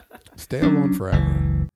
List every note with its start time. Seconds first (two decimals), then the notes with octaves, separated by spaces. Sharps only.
0.62 F#3 C#4 D4
1.12 F#1 C#2 E3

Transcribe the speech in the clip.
Stay alone forever.